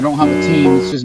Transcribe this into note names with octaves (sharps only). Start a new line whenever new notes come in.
F#2 D4
F#4 A#4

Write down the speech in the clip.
don't have a team. It's just